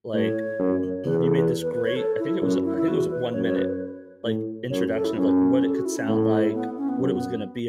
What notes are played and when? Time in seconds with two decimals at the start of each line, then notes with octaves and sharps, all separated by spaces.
0.13 A2 C#5
0.59 F#2
1.05 E2 B4
1.21 A4
1.36 B4
1.62 B4
1.74 B4
1.85 C#5
1.96 A4
2.19 E4
2.42 F#2 F#4
2.64 E4
2.77 E4
2.88 E2 F#4
3.11 B4
3.33 F#2 C#5
3.45 C#5
3.56 B4
4.25 A2
4.70 F#2 C#5
4.93 A4
5.05 E4
5.16 F#2 C#4
5.63 A4
5.74 F#4
5.85 E4
5.97 C#4
6.08 A2 B3
6.31 E4
6.42 E4
6.54 B3
6.77 C#4
6.89 B3
7.00 F#2
7.11 B3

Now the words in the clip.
Like you made this great, I think it was, I think it was one minute, like introduction of like what it could sound like, what it was going to be